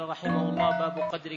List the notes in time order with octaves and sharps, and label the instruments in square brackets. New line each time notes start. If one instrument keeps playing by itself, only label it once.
[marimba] F3 C#6 [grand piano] B3 D4
[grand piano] E5 C7 [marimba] F5 A#5
[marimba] F#6
D#5 B5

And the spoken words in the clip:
رحمه الله باب قدر